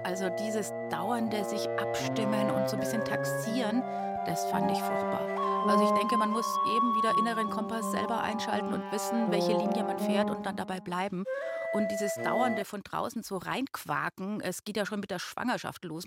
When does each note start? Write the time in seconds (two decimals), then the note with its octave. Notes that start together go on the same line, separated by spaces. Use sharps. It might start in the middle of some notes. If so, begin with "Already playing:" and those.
Already playing: A#2 E5
0.91 G#5
1.03 G5
1.15 F5
1.26 A#2 E5
1.99 C3
2.71 C3 E5
2.79 C#5
2.87 C5
2.94 C#5
3.07 C#3
3.44 G3 E5
3.63 C#5
3.74 G5
3.81 F5
3.99 G5
4.17 G3 F5
4.52 G3 A#5
4.61 G#5
4.70 G5
4.80 F5
4.90 E5
5.01 F5
5.08 E5
5.26 E5
5.37 C#6
5.44 C6
5.63 G#3
5.98 G3
6.30 C6
6.34 C#6
7.07 F3
7.43 G3
7.80 G3 C6
8.05 G#5
8.29 G#5
8.52 G3 G#5
9.25 F3
9.61 G3
9.98 G#3
11.26 C5
11.34 C#5
11.42 E5
12.16 A#2 E5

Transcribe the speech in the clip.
Also dieses dauernde sich abstimmen und so ein bisschen taxieren, das fand ich furchtbar. Also ich denke, man muss eben wieder inneren Kompass selber einschalten und wissen, welche Linie man fährt und dann dabei bleiben. Und dieses dauernde von draußen so reinquaken, es geht ja schon mit der Schwangerschaft los.